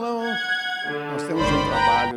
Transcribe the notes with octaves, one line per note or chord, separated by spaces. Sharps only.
F#5 G#6
D3
G1 C#2 D#3 C5 D5 B5
B4 G5 A#5 B5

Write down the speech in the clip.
não, nós temos um trabalho,